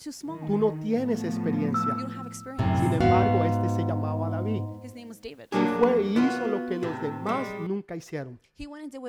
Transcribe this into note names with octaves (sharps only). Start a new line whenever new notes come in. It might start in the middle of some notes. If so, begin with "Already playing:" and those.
D#3
A2 F3 B3
E6
F#2 A2 C3
G#2 B3 F#4 F5
F2 F#3 A#3 D4 G#4
B3 F4 F#4
A2 C3
G3 G#3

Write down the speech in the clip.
Tú no tienes experiencia. Sin embargo, este se llamaba David. Y fue y hizo lo que los demás nunca hicieron.